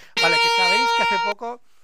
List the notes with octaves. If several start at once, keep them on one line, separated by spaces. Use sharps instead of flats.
A#4